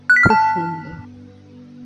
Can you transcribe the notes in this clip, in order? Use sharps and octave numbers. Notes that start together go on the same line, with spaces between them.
F#6
B6
F6
A5